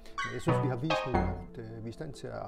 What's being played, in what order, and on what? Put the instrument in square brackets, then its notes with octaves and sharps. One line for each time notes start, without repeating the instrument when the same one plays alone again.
[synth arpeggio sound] C#6 F#6 G6 A#6 B6
B2 F#3 B3
C5 D#5 G5 G#5 A#5 C#6
G1 F2 F#3 C7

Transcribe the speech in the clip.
Men jeg synes, vi har vist nu, at uh, vi er i stand til at